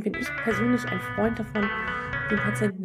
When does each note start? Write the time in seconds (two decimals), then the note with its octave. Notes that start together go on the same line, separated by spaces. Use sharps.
0.13 C#3 E4
0.26 D4
0.38 C#4
0.51 B2 B3
0.87 A2 B3
1.09 E3
1.17 D3
1.25 C#3
1.55 B3
1.62 F#3 A3
1.87 D3 B3
2.06 B2
2.12 C#3 C#4
2.30 C#4
2.37 B2 B3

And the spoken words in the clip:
bin ich persönlich ein Freund davon, den Patienten